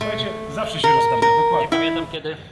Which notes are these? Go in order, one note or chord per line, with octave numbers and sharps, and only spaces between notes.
A3
A#4
A#4
E4